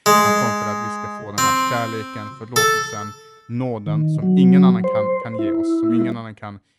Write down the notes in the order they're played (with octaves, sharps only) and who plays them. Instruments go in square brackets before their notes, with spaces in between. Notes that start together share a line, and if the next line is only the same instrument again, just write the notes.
[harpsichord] G#3
C4
A4
[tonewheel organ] D#3
F#3
C5
E4